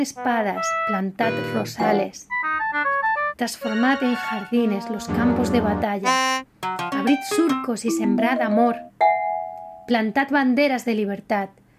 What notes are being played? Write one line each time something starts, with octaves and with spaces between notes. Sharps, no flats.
B3
E5
G2 A#2 D#3 B4
E3 G3 D4 F4 F#5 G#5 C7
B5
D#4
A5
D4
C#5
A5
D5
C#5 F6 F#6 A#6
F#5 A5 C#6 F6
A#3
E2 G2 F#3 G#3 A#3 D4
C4
F#3
F3
C#4
G5
G#4
C4
E4
B3
E5
D#5
D#5
F5
E5 F#5 G#5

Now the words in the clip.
espadas, plantad rosales, transformad en jardines los campos de batalla, abrid surcos y sembrad amor, plantad banderas de libertad